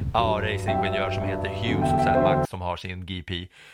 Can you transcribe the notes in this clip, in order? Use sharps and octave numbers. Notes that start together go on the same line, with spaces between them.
G2 F#3
G2 F#3 E5 G5
G2 F#3
E2 D3 F#3
E5 G5
E5 G5
E2 D3 F#3 C5 E5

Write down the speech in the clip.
Ja, raceingenjör som heter Hughes och sen Max som har sin GP.